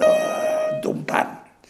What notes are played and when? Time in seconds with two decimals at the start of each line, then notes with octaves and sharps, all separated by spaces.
0.02 D#5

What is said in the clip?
d'un pam,